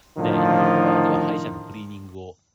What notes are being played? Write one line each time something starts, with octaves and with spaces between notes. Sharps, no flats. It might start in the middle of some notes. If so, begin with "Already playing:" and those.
A2 D3 D#3 F3